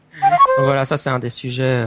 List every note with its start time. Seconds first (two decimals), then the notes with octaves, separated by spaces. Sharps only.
0.22 G5
0.31 F5
0.39 C#6
0.47 C5